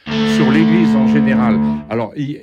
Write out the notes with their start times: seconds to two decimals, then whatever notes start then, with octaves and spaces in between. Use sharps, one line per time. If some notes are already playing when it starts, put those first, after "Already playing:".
0.07 D2 A3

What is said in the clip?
sur l'Église en général? Alors,